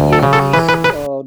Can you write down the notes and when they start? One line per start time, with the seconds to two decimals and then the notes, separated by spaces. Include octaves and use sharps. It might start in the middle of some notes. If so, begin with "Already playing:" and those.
Already playing: D2
0.13 A4
0.23 C#3
0.33 A4
0.53 E3 B4
0.69 B4
0.84 B4